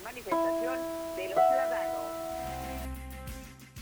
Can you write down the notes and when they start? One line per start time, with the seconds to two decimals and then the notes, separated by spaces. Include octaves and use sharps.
0.31 E4
1.36 E5 F#5